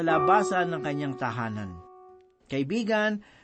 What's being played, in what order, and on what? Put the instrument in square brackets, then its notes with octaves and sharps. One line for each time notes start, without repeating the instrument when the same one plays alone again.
[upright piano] F#4 D6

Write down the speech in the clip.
labasan ng kanyang tahanan. Kaibigan,